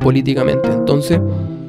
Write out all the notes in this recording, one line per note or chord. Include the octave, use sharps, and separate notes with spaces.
C3
C5
A#3
G2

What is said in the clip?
políticamente. Entonces,